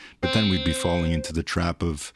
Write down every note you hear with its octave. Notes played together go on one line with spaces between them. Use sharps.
C4